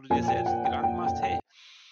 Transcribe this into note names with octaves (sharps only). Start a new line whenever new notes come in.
A#2 F3 A#3 G#5
G5
F#5
G5
G5
G5
G5